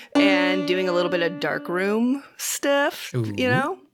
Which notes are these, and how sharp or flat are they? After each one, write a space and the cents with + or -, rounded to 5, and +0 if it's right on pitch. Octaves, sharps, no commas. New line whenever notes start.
D4 -25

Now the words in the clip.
and doing a little bit of dark room stuff, you know?